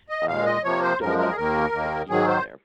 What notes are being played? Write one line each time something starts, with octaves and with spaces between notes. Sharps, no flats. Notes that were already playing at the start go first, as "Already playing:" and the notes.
D#5
A#2 G#3 F5
D#5
C3 F3 A#3 C#5
C5
F#2 F3 G#3 A#4
A#4
G#4
D#2 D#3 A#3 A#4
D#2 D#3 A#3
G#2 D#3 F#3 G#4
C5